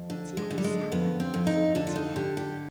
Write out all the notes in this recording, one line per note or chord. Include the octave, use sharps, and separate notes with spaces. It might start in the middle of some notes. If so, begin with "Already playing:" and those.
Already playing: F2
D3
G#3
D3
G3
G#3
F2 B3
C4
F2
D#4
D3 D4
F4
D#4
D3 G4
G4